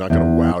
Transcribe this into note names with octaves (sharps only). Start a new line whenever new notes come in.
E2